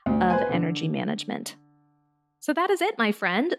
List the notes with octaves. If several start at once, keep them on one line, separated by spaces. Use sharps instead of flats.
D2
B4 C5 G#5
D3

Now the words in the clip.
of energy management. So that is it, my friend.